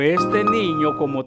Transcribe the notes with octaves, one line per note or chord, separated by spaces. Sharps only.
A#2 G3 C4 D#4 D#6
D#6
D#6